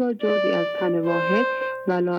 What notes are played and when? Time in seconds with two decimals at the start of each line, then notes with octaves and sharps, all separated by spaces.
0.22 D5
1.06 C5